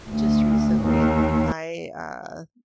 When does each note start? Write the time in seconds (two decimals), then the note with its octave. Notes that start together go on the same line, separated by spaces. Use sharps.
0.11 D2
0.81 D#2